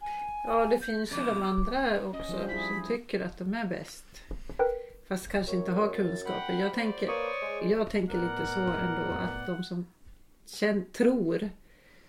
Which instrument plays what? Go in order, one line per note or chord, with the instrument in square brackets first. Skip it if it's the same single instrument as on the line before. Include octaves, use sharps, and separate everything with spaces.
[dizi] G#5
G6
D6
[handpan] C#4 [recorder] D#5
[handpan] F3 D4 C5
[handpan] G3 E4 G#4 [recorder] B6
[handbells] A#4 B4 G5
[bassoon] F#2 [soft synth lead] C#5
[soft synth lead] A6
[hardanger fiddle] F#5 G5 [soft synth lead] B5
[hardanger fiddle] C5 D5
[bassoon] A#3 [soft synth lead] B4 [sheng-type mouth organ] C#5 C#6 D#6
[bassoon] G#3 [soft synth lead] G#4
[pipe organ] A2 B3 D5 [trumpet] A#4 [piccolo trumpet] F#5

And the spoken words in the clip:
Ja, det finns ju de andra också som tycker att de är bäst. Fast kanske inte har kunskapen. Jag tänker, jag tänker lite så ändå att de som känn, tror,